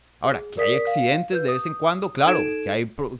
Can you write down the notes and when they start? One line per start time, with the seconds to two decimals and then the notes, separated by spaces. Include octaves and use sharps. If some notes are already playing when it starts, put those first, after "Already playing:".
0.25 G#4
0.57 A#4 D5 D#6 B6
0.87 F5
1.32 B4 G6
1.48 D#6
2.27 D#4 A4 G#6 D7 E7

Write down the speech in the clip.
Ahora, que hay accidentes de vez en cuando, claro, que, hay,